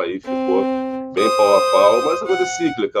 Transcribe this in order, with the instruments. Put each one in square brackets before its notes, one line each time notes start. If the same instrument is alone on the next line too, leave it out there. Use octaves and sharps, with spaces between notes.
[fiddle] C4
C5 D#6
F#5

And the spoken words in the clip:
Aí ficou bem pau a pau, mas essa coisa é cíclica.